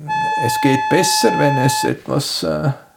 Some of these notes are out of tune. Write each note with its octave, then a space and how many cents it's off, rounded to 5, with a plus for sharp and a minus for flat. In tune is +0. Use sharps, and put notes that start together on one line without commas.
A5 -35